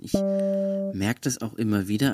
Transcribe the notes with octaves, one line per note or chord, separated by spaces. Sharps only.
G3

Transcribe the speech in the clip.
Ich merke das auch immer wieder.